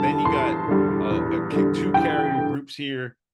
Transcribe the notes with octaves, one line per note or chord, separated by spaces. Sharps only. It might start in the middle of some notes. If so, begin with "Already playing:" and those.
Already playing: E2 D3 G3 A5
E2 C6
D3 G3
E2
D3 G3
E2 G5
D3